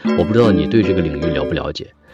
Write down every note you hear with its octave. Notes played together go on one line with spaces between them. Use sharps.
A3 D4 F#4 B4 D5
G3 D4 A4 D5
C4 F#4 B4 D5
C4 F#4 A4 D5